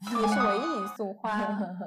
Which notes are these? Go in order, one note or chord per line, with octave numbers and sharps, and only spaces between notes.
E6
D6
G#5
F#5
D#6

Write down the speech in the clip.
也是唯一一束花。